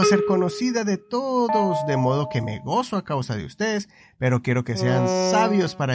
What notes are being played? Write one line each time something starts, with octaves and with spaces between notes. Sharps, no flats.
G#4
D#5 A5
F#3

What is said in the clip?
a ser conocida de todos, de modo que me gozo a causa de ustedes, pero quiero que sean sabios para